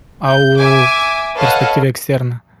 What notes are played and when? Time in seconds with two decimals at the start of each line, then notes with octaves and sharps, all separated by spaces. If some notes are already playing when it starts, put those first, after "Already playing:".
0.24 G6
0.58 E5 G#5 D6
1.36 A4 B4 C#5 D#5 F5 F#5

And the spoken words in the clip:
au o perspectivă externă.